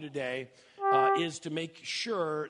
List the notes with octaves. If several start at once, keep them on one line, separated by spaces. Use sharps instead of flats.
G4